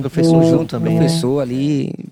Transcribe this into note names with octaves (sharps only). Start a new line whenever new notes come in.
E3
E3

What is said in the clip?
Professorzão Tamo junto, também, né? professor ali,